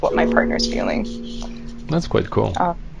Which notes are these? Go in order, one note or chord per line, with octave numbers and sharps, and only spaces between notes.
A#3 F4 F#4 G#4 B4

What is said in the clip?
what my partner's feeling. That's quite cool.